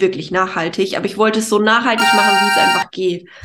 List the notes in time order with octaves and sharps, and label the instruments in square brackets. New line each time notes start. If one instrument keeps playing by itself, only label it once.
[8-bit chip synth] G5 A#5 F6